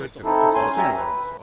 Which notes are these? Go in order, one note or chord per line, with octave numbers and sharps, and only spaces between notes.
C4 D#4 E4 A4
C#4 G#5 C6
C#4 G4 E5 G#5 A#5
B4